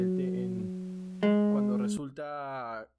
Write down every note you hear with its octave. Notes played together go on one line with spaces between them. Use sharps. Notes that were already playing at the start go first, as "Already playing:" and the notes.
Already playing: F#3
G#3